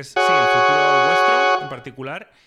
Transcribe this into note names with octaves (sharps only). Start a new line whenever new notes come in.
F#4 G#4 C#5 F#5